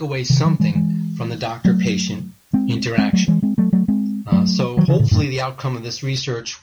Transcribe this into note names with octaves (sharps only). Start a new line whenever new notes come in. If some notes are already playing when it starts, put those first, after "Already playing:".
C3 D#3
D#3 F#3
E3 G#3
E3 G#3
F#3 A3
G#3 C4
G#3 C4
F#3 A3
E3 G#3
G#3 C4
F#3 A3
F#3 A3
G#3 C4
F#3 A3
D#3 F#3
C#3 E3
A2 C#3
F#2 A2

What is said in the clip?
away something from the doctor patient interaction. Uh, so hopefully the outcome of this research